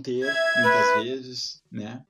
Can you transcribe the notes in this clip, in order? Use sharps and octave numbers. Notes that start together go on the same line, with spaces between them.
E5 G#6
B4